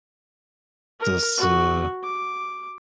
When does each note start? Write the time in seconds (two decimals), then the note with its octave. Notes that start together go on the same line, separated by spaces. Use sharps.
1.00 A#4
1.38 F#4
2.04 D6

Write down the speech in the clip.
Das äh,